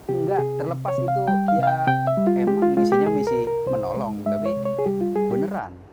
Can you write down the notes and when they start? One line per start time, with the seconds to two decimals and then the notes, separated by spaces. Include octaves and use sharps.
0.09 C3 G4
0.31 G4
0.38 C3 G#4
0.68 C3
0.88 C#5
0.98 C3
1.08 F5
1.28 G3 G5
1.48 F5
1.58 C3
1.63 F5
1.67 G5
1.87 C3 G5
2.07 E5
2.17 G3
2.27 F4
2.47 G#3 G4
2.62 F4
2.77 G#3 F4
2.92 G4
3.06 C2 G#4
3.27 A#4
3.37 C2
3.47 A#4
3.67 C2 C5
3.97 G#3
4.26 G#3 E5
4.46 C#5
4.56 C3
4.65 C#5
4.79 G#4
4.86 G3 G4
5.01 F4
5.16 G3 G#4
5.31 G4